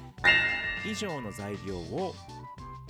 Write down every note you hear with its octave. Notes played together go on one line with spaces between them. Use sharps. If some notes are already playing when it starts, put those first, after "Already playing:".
A6 A#6 C7 E7 F7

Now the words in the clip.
い。以上の材料を